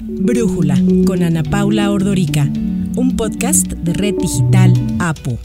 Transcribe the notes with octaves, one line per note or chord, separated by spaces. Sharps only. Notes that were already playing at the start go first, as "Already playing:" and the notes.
Already playing: A3
F#4
F#4
F#3
F#3
F#3
F#4
B3
B3
D3
E4
E4
B3
D3
D3
D4
A3
F#3
A3
F#3
A3
D4
F#3
D4
B3
D4
F#4
D4
B2
B2
D4
A3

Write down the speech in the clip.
Brújula con Ana Paula Ordorica un podcast de Red Digital APO.